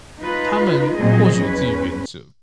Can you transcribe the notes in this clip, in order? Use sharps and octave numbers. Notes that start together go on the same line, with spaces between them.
D#4 F4 B4
A#2 F3 F#3 C4 G#4 D#5
E2 C#4 B4